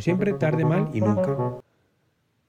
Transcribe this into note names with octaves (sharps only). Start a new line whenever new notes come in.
B2
C#3
C#3
B2
B2
B2
D#3
F#3
G#3
F#3
C#3
B2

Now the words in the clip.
siempre, tarde mal y nunca.